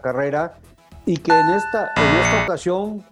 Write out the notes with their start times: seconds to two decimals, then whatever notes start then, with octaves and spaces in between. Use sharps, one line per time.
1.30 A5 F#6
1.96 A#1
2.25 C#7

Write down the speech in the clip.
carrera y que en esta en esta ocasión